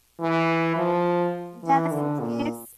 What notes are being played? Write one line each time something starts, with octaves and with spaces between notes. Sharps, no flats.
E3
F3
E3
D3
A#2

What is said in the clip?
Ya decíamos que es